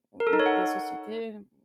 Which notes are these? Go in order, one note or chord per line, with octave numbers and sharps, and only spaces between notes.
A#4
A4
D#4
C#5
F#5